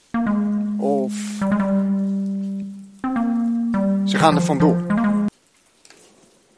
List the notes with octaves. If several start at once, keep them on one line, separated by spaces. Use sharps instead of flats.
A#3
G#3
G3
G#3
G3
C4
A#3
G3
D#3
F3
F3
G#3
A#3
G#3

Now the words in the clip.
Of ze gaan er vandoor.